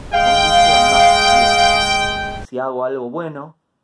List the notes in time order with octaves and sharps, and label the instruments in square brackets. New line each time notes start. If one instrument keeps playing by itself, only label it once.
[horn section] G#3 G5 [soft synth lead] F5